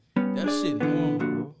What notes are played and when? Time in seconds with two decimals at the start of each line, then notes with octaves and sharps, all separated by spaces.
0.16 G3 B3 C#4
0.44 D4 G#4 D5
0.80 D3 E3 B3
1.19 C2 F2 A#2 D3 F#4